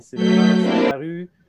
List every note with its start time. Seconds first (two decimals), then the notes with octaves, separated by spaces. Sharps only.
0.15 F#3 A3 G6 B6
0.59 A#3 C4 D4 E4 G4